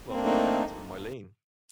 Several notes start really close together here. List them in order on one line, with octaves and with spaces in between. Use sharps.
C4 A#3 D4 A3 D#4